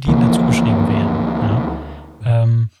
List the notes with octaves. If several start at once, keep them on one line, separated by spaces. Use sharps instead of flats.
D2 E3 F3 A#3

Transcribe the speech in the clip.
die ihnen dazugeschrieben werden, ja, mhm. ähm,